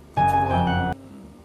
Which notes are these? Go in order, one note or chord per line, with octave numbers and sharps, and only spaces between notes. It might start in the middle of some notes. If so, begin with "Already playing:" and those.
F#1 G#5
G#5
F2 G5 G#5
F#5